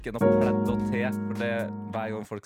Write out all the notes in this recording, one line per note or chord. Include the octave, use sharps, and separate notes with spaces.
G#2 F#3 A#3 A#4 C#5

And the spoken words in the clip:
ikke er noe pledd og te. For det, hver gang folk